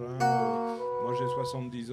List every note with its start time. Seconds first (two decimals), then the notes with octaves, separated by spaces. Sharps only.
0.20 A#3 F#4
0.80 B4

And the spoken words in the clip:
hein. Euh, moi j'ai 70